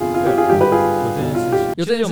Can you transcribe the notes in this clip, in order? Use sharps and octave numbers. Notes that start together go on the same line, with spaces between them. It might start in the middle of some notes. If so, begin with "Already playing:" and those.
Already playing: G1 F2 C3 F4 G#4
F4
G4
F4 G#4
G#1 G2 D3 G3 G4
G4 B4
F4 G#4
B1 B2 G3
F4
G4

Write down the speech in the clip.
对了，有这件事情，有这件事？